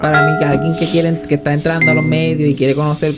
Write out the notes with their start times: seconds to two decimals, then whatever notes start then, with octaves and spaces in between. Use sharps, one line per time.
0.14 G#4 E5 F#5 F6
1.81 B2 B3 C7